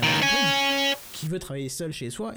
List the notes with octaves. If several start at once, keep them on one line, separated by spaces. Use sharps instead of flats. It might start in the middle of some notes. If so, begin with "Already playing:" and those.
C#2 D#3
C#5 G#5